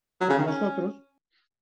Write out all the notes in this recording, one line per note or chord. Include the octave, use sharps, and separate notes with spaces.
F#3
C#3
D#3
C#4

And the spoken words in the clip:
como nosotros,